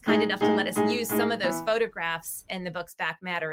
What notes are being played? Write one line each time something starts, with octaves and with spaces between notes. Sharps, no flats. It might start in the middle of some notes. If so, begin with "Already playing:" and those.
A2 G#3 D#4 G#4
A2 G#3 D#4 G#4
A2 G#3 D#4 G#4
A2 G#3 D#4 G#4
E3 B3 E4